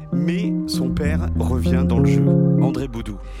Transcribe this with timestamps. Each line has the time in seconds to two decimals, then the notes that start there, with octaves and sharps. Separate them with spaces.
0.13 F3
0.44 D#4
0.74 F3
1.05 E2
1.36 E2
1.66 F3
1.97 C#3
2.27 F3
2.58 D#4